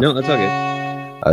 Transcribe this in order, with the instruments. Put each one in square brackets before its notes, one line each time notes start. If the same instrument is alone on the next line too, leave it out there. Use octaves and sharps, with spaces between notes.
[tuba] C#3 [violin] F#4